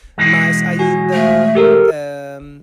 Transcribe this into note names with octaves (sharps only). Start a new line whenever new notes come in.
B2 E3 G#3
F#4 G#5
A3
G4 A4 A#4